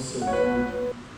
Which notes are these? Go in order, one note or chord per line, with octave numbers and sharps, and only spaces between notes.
F#5
C#5
B4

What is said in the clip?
seu tudo,